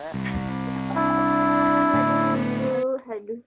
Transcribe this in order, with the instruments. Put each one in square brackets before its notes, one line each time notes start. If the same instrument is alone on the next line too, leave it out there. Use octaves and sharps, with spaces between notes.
[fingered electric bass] C2
[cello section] D4 [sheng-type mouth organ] E4
[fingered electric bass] A2 D3
[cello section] B3